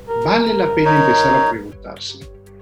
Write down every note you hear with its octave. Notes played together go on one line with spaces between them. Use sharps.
A#4
D#4 C#5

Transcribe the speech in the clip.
vale la pena empezar a preguntarse,